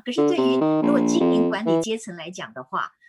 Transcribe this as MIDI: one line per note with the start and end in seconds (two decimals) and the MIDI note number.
0.18 0.30 50
0.38 0.56 48
0.61 0.82 51
0.82 1.19 34
1.20 1.50 41
1.66 1.80 52